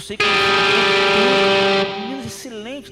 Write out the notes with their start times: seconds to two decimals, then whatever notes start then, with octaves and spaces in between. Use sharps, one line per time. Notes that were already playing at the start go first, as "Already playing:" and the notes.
0.20 G3 G#4